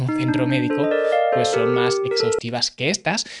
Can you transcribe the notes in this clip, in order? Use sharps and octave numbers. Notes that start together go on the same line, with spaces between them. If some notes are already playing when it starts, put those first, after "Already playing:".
D#4
D4
D4
A4 C5
D#5
A#4 D5
D#5
D5 F5
A4 C5
G4 A#4
G4
A#4
A4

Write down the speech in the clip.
un centro médico pues son más exhaustivas que estas,